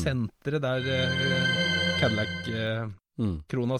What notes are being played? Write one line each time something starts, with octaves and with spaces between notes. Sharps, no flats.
F#2 D#3 F3 C5 G6 C7